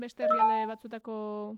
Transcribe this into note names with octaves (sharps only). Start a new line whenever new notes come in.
D#5
E6
A5